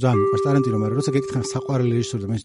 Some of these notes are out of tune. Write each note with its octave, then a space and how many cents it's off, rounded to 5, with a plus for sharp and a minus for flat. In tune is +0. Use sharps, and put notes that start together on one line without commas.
G4 +0 D6 +0